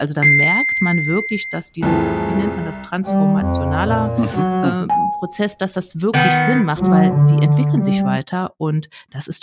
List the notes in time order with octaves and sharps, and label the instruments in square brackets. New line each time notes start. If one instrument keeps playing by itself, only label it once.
[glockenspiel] C7
[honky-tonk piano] C2 [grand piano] F2 [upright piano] A2 E3 A4 [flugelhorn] G#4
[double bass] G3
F2
A#2
F#3
[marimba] G#5
[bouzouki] D#3 B3
[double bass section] F#3
D3
G3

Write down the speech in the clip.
Also dann merkt man wirklich, dass dieses, wie nennt man das, transformationaler äh, Prozess, dass das wirklich Sinn macht, weil die entwickeln sich weiter und das ist